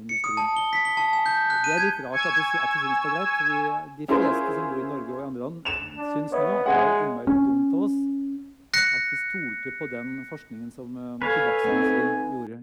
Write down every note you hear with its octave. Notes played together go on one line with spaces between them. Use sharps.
C#7
D#6
A5
G7
B6
G7
A5
G#5
G6
F#6
D#7
G#6
G#5 C#6 E6 G#6
C#4 E4 F4 G#4 A#4 C5
E7 F7
D4
B3 C#5 D#5 E5
G#3 F#5 G#5
C#4
F#6 A#6 C#7
A4 B4 C#5 F5 G#5
B3 C4 D#4